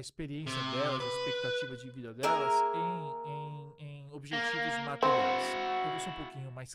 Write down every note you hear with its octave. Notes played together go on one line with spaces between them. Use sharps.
C3
B4
A#3 G#4 A#4 E5
A#3
C4 E4 F#4